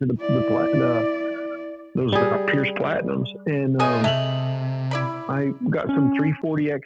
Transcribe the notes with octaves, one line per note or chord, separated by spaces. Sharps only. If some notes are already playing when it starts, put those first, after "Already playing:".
E4 D5
G3 G#4
G#3 A4 C#5 G#5 D#6
C3 G#3 A3 A4 E5 F7 F#7
E4 D5 B5
C#4